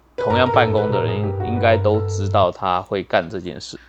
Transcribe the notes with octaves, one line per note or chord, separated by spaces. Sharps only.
B4
G2 A#4
A#4
A2 A4
G2
A2 B4
B2 A#4
A2
G#2 G#4
G2 G4
F#4
G2
B4
B4
A#4
A4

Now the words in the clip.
同样办公的人，应该都知道他会干这件事。